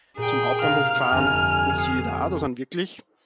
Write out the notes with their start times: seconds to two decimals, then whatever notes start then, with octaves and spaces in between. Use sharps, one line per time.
0.17 A#2 G#4 G5
0.62 C3 D#4 F5 F6
1.11 G1 F2 G#5
1.77 D#6 C7 C#7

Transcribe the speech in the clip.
zum Hauptbahnhof gefahren und siehe da, da sind wirklich